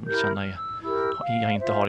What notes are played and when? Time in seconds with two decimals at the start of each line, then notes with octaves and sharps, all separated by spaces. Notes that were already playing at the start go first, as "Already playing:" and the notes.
0.05 E4 G4 A#4 G6
0.30 F6
0.56 E6
0.81 E4 G4 A#4 E6
1.20 F5
1.53 D5
1.59 F4 C5 E5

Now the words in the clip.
väl känna jag, jag inte har